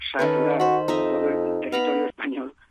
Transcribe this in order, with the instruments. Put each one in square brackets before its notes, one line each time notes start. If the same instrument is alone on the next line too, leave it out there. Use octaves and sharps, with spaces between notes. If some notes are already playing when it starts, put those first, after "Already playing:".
[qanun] D#3 C#4 A4 [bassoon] B4
[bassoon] F#4 [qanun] C5 B5
[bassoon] F2 [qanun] D#4 D#5 E5
[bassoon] B3 [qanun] F5 A#5 B5